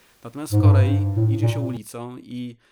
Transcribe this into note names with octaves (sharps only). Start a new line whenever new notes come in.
G#2
G2
A2
A#2